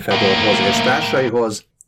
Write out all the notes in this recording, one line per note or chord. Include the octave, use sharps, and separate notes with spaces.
A2 A#3